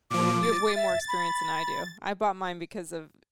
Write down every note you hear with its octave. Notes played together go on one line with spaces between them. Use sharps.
A#2 F3 D6
A6
E5
B5